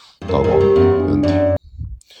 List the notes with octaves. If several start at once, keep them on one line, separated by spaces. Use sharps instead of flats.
G2
F#2 A#4
G#2
G4
G2
F#2 B3
D4
F#2 D5